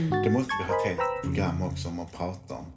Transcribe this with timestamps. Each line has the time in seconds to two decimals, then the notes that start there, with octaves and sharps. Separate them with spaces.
0.10 G#2 F#4 A6
0.49 A5 C#6 G#6
0.69 A#4 C5 D#5 G#5 B5
0.98 B4 C5 G5 A#5 B5 E6
1.23 F2 C#3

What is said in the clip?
Det måste vi ha ett helt program också om att prata om.